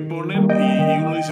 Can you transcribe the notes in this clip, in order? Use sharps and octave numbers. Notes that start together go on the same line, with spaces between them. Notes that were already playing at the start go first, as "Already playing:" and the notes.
Already playing: D#3
G3 A#3
D#5 G5
D#3